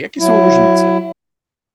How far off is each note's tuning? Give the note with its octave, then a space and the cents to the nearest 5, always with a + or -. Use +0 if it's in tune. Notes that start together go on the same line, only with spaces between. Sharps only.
F#3 -5 E4 +15